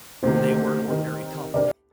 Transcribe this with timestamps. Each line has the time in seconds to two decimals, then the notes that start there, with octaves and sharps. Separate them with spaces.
0.23 D2 C3 D#3 A#3 C5
0.88 D#3 G3 C4 D#4 A#4
1.54 C3 G3 D4 G4 A#4 D5